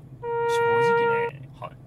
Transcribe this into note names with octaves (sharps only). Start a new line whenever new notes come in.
A#4